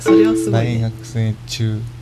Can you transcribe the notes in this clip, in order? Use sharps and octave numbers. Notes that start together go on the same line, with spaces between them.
E4 A4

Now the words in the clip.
それはすごいね。大学生中